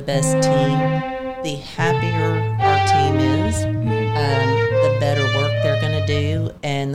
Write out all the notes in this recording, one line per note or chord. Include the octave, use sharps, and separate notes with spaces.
D#3 C4
C3 A4
C3
A#2
A2
G2 G4
D#4
F2
G2
A2
A#2
A2 A4
A#4
A2 C5
D5
D#5
G2
A2